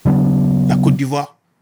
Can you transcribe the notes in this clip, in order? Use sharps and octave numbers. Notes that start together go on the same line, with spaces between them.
C#3 F#3 B3 D4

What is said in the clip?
la Côte d'Ivoire,